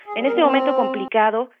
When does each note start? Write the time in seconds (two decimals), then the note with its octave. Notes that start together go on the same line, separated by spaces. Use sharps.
0.06 G#4
0.15 G3
0.24 A#4
0.33 B3
0.42 C4